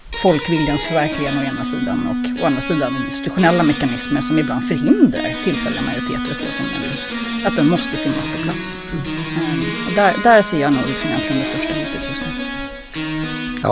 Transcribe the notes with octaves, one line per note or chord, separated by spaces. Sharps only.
A#4
B4
A#4
A#4
G#4
E4
D#4
C#4
B3
C#4
G#3
A#3
B3
B3
D#4
B3
A#3
B3
B3
D#4
C#4
C#4
B3
C#4
B3
A#3
A#3
A#3
B3
C#4
D#4
C#3
D#3
E3
F#3
D#3
E3
D#3
E3
G#3
A#3
G#3
A#3
G#3
E4
D#4
G#4
F#4
E4
D#4
C#4
C#4
B3
C#4
D#3
B3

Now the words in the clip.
folkviljans förverkligande å ena sidan och å andra sidan institutionella mekanismer som ibland förhindrar tillfälliga majoriteter att få som den vill. Att den måste finnas på plats. Um, och där, där ser jag nog liksom egentligen det största hotet just nu. Ja,